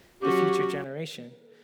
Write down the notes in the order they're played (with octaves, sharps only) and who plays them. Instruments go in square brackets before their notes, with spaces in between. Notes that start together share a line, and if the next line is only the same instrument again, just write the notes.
[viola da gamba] F#3 C#4 F#4 [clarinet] G4